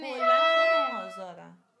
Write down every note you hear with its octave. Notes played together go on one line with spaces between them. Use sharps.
E5